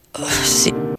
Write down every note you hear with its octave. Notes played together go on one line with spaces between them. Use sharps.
D3
C3
A#2
D3
D#3